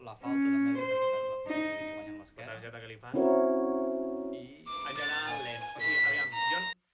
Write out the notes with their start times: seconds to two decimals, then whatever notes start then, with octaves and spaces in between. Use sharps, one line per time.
0.23 C#4
0.78 C5
1.47 D#4
3.14 C4 C#4 E4 F#4 A#4 C#5
4.67 D6
4.97 A6
5.27 G#5
5.81 B6
6.33 A#5